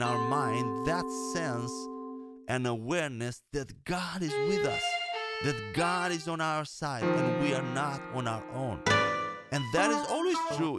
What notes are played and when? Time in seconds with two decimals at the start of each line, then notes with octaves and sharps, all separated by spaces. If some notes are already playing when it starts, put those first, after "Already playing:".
0.04 C4 G4 A4 F#5 C6
4.28 G#4
4.69 F5
5.13 A4
5.77 G4
7.01 D#3 F3 C4
8.86 B4 D5
9.55 B5
9.77 D4
10.00 G6
10.34 E4
10.50 D3